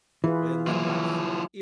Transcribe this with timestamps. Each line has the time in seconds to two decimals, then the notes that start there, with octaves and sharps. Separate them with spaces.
0.24 E3 F4 G#4 B4
0.67 F3 F#3 A#3 E4